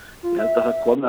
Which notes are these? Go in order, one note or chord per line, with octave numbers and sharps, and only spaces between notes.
F4
E5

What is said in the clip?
Ég held að það komið